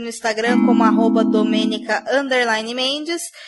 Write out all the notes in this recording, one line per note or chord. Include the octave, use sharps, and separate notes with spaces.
G#3 A#3 B3 C#4 E4